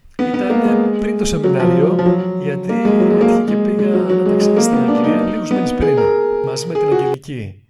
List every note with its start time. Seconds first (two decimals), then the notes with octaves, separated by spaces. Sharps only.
0.19 B3
0.34 B3
0.50 A#3
0.65 G#3
1.44 F#3
1.60 F3
1.99 F3
2.06 F#3
2.69 A#3
2.85 G#3
3.00 F#3
3.10 G#3
3.21 A#3
3.48 G#3
3.79 G#3
3.94 F#3
4.09 F#3
4.26 G#3
4.41 G#3
4.56 A#3
4.73 B3
4.88 D4
5.04 D#4
5.51 B3
5.82 G#4
5.97 A#4
6.75 G#4
6.92 F#4